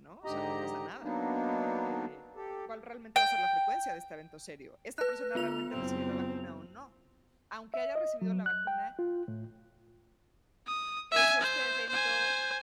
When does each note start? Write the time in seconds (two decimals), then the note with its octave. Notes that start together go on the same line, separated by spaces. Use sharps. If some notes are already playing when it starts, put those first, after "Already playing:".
0.24 G#2 D3 G4 D#5 A#5
1.02 F#3 A#3 B3 D4 D#4
2.36 G4 A4
3.16 G5
4.98 B4 F#6
5.35 D3 B3 F4 F7
5.69 F#1 C4
7.74 E5
7.95 D#5
8.22 F#3
8.46 F#6
8.67 G5
8.99 F4
9.28 A2
10.67 D#6
11.12 E5 G#5
11.41 C5
11.89 C5 G#5